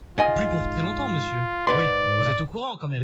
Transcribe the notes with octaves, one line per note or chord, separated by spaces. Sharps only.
G#2 F4 D#5 G#5
G#2 B4 D5 C6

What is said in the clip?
Plus pour très longtemps, monsieur. Oui, bah, voilà. Vous êtes au courant quand même.